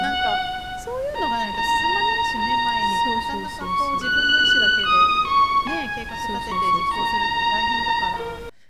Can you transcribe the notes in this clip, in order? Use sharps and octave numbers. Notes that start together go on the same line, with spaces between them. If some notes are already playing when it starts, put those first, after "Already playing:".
Already playing: F#5
A#5
A#5
A#5
A#5
C#6
F#6
D#6
C#6
G#5
A#5
C#6
A#5
A#4